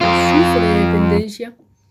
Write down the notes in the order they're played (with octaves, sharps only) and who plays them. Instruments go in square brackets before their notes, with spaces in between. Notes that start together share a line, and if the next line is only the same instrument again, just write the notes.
[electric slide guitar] F2 F4